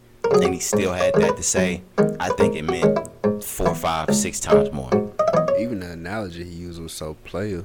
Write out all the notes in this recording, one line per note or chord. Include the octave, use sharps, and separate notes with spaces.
A#4
C#3 F#3 G#4
F#4
G#2
C#5
D#3 G#3
A#4
B4
F#2
D#3 G#3 B3
B4
G#2 A#4
F#4
D#3 G#3 C#4
E4
G#2
E3 B3 E4
C#2
C#3 G#3 D#4
G#2 F#4
D#5
E5
E3 B3 D#5
C#5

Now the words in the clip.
and he still had that to say, I think it meant four, five, six times more. Even the analogy he used was so player.